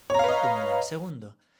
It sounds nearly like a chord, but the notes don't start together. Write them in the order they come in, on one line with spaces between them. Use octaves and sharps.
C#5 A#5 F5 B4 D#5